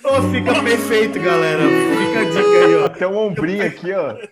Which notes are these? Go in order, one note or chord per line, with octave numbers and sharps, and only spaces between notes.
G2 F#3
G#3 C#4
F#4
E3 C#4 F#4
A4 B4
G#4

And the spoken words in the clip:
Ô, fica perfeito, galera. Fica a dica aí, ó. Até um ombrinho aqui, ó.